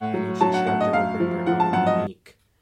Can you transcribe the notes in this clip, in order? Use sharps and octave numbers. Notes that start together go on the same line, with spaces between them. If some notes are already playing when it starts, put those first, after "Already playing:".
Already playing: A2 F#5
F#3
F#3 A5
F#5
A2 F#5
D#5
F#2 F5
F3
F3 F#5
A5
F#2 F#5
D#5